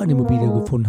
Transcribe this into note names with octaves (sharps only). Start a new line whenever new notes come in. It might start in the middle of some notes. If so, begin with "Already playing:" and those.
B3
A#3
G#3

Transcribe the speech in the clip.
eine Immobilie gefunden